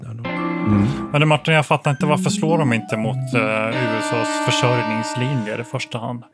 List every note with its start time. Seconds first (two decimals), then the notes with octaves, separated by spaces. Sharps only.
0.25 F3 C4 D4
0.36 E4 C#6 D6
0.71 A#1 G#3
1.85 G6
2.00 F#3
2.30 G#3
2.49 D4
2.68 F#5
2.89 E5
3.04 C3
3.33 C4
3.71 D4 D#4